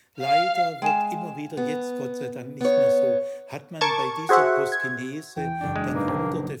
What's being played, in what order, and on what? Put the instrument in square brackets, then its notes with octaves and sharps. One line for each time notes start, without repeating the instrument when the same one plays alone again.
[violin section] F5
[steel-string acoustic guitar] G#3 [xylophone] G5 G#5 E7
[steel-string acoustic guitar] B3
B3 C#5
[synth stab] A#4 A5 C#6 D6 G#6
F#4 G#4 C5 E5 F#5
G#6
[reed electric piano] E2 E3 [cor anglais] G5
[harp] F#1 D4
[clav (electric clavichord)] G#3
[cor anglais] A#3 [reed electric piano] D#4 B4
[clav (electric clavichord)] A#1